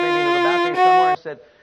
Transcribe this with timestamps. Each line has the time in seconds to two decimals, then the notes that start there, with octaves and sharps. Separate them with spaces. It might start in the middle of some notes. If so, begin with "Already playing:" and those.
Already playing: F4
0.76 F#4